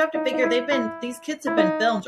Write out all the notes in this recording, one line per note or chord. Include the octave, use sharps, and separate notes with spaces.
D#4
D#4
E4
E4
E4
D#4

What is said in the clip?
have to figure they've been these kids have been filmed